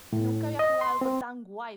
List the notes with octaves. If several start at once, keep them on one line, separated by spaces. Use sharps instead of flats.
A2
D#5
C6
C4